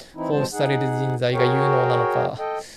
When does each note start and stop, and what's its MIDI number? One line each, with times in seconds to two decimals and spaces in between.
0.15 0.30 52
0.15 0.30 60
0.15 0.30 63
0.15 0.30 64
0.31 0.45 47
0.31 0.45 52
0.31 0.45 56
0.31 0.45 60
0.31 0.45 72
0.31 0.45 81
0.53 1.15 63
0.53 1.15 68
0.53 1.15 78
1.33 2.25 66
1.33 2.25 68
1.33 2.25 70
1.33 2.25 73
1.33 2.25 79
2.39 2.58 69
2.39 2.58 75
2.39 2.58 79